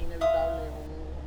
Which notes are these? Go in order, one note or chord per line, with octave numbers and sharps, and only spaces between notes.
E5 F5 C6 D#6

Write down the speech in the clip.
inevitable un,